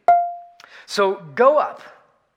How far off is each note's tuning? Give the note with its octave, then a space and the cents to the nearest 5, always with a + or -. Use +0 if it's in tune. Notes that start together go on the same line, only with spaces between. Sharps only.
F5 -5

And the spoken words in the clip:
So go up.